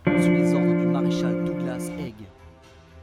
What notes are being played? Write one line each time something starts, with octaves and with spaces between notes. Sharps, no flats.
F3 D4